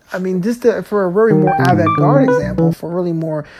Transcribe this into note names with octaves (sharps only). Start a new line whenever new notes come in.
D#3
G5
C3
G#2
D6
D3
C4
B4
B1
E3